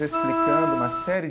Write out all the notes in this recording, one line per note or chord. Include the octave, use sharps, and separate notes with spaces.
E4 E6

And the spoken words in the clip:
explicando uma série